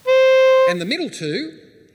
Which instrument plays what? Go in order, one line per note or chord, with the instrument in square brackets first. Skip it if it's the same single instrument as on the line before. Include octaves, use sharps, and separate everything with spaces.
[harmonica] C5